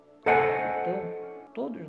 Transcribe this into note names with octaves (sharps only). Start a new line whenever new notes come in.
A4 C5 D#5 F#5 G#5 A5